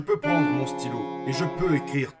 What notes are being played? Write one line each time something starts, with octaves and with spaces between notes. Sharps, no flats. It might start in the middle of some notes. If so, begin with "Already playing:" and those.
C#3 F3 C#4 D4
E4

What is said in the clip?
peux prendre mon stylo et je peux écrire